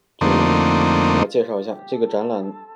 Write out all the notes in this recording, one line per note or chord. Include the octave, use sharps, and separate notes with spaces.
F2 D3 A3 A#3 C4 D#4